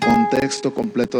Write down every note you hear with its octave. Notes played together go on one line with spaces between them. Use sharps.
G#4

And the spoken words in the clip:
contexto completo